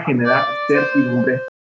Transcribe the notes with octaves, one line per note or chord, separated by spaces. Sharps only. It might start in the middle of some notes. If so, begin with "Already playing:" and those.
D5
C5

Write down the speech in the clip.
generar certidumbre